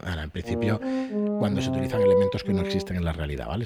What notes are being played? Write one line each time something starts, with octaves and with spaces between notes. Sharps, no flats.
A#2
C4
G#3
C3
B4
G3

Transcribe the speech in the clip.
en principio, cuando se utilizan elementos que no existen en la realidad, ¿vale?